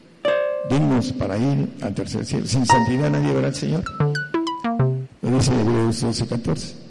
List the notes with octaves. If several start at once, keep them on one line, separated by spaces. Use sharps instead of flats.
C5 D5
A#5
E6
D3
F#6
E4
B5
A#3
C3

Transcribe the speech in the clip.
dignos para ir al tercer cielo. Sin santidad nadie verá al Señor. Lo dice Hebreos 12, 14.